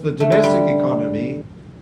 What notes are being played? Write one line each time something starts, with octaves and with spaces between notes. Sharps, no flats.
A3
D3
G3